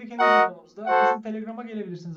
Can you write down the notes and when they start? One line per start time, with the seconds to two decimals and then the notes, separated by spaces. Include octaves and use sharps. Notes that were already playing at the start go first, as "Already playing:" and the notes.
0.19 F#4 A#4 D#5 F#5
0.87 F#4 A4 C5 F#5